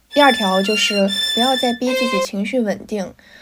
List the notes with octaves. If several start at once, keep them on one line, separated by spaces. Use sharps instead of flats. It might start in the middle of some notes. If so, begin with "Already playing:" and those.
A6
F6
A6
C5